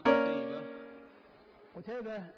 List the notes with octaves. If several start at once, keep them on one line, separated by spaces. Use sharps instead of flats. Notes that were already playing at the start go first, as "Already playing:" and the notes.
A#3 C#4 A#4 C#5 D5